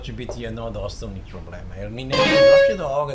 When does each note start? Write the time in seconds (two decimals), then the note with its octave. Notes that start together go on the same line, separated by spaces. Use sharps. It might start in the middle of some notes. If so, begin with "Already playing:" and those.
2.13 C5
2.19 G#4
2.26 D#4
2.32 C#5